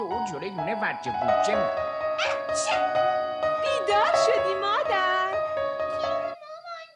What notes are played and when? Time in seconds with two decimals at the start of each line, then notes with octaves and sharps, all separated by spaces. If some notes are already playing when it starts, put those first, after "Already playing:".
Already playing: G#5 B5
0.11 F#5 A#5
0.58 E5 G#5
1.06 G#5
1.14 F#5
1.22 E5
1.28 D#5 F#5
1.53 C#5 E5
1.77 D#5
2.01 D#5
2.25 C#5
2.49 D#5
2.72 D#5 F#5
2.95 D#5 F#5
3.43 D#5
3.66 C#5
3.90 D#5
4.14 C#5 E5
4.38 C#5
4.85 D#5
5.33 D#5
5.57 C#5
5.80 D#5
5.93 D#5
6.03 C#5 E5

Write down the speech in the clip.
و اور جلوی لونه ورجه ورجه می‌کنه. بیدار شدی مادر. کیه مامان